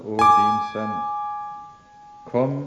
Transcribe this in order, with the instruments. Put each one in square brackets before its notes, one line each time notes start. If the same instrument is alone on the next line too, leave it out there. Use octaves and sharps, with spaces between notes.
[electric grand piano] G#5 D6